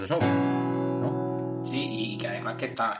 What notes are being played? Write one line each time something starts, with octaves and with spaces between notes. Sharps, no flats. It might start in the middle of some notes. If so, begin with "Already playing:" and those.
B2 E3 F#3 C#4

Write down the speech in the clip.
de sobra, ¿no? Sí, y que además que está